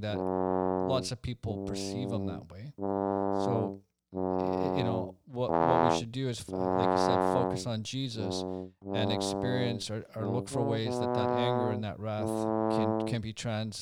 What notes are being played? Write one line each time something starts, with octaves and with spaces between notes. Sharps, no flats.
F#2
G2
G2
F#2
E2
F#2
F#2
G2
G2
C#3
B2
A2